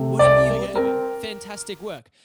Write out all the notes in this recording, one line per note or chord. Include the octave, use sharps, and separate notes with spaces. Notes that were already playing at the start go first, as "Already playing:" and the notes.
Already playing: C3 A3
C2 D5
G3
C4 A#4